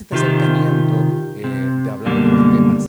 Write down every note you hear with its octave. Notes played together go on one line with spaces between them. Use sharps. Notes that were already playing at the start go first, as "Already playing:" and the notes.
C3 D#3 F4 G4
C3
F#2 B2 D3 G3 A#3